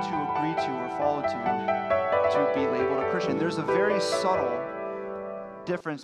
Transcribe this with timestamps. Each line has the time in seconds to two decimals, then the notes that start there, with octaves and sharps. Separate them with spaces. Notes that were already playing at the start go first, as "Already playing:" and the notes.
Already playing: A2 E3 G3 F#5 G5 A5 B5
0.13 G5 B5
0.29 B5
0.35 F#5 A5
0.57 E5 G5
1.02 D5 F#5
1.24 E5 G5
1.46 A2 G3 F#5 A5
1.68 E5 G5
1.90 C#5 E5
2.12 B4 D5
2.24 E5
2.34 B4 D5
2.57 A4
2.79 G4
3.01 A4
3.23 A2 E3 G3
3.68 G4 B4
3.90 B4 D5
4.12 C#5 E5
4.34 B4 D5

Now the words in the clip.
to agree to or follow to to be labeled a Christian. There's a very subtle difference